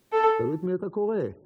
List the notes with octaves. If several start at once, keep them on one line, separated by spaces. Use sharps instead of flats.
A4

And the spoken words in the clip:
תלוי את מי אתה קורא.